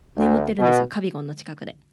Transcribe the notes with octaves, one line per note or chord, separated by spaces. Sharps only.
D2
B2